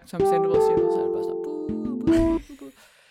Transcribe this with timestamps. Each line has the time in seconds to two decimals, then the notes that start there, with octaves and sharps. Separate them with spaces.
0.20 G4
0.54 A4
0.77 F4
1.69 A3
1.85 B3
2.07 E4